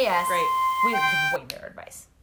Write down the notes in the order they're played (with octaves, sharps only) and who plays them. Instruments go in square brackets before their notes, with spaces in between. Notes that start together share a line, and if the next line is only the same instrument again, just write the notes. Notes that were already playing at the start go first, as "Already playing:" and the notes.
[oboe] C6
[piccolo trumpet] G5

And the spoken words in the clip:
Yes. Great. We would give way better advice.